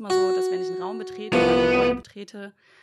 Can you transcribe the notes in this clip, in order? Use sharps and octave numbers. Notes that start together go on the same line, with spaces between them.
F#4
C2 F3 B3